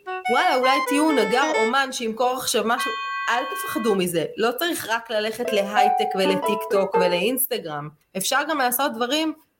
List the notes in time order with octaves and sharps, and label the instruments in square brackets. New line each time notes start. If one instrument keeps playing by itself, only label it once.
[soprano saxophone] F#4
F#5
C6
B4
A4
D#4
A4
[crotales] C#6 G6 B6 G7
[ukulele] C5 E5
F#5 G5
D4 C#5
A4 E5 B5
G#4 B4
G#4 A#4 C5 A5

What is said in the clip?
וואלה אולי תהיו נגר אומן שימכור עכשיו משהו, אל תפחדו מזה, לא צריך רק ללכת להייטק ולטיק טוק ולאינסטגרם, אפשר גם לעשות דברים